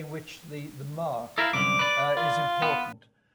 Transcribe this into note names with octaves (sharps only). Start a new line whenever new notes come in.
E4 A4 A#4 F5
C2 F#2 D3 D6
B4 D5
F4
B3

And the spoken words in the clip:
in which the, the mark uh, is important.